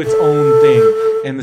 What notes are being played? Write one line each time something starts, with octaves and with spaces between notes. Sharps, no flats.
A4